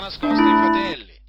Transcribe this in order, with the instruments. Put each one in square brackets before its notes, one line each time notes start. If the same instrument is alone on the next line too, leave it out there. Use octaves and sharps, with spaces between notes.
[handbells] D4
A3
E4